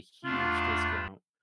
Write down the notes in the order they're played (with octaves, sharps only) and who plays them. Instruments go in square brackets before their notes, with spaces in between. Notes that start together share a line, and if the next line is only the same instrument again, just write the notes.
[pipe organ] E2 A3 D4 [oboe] F4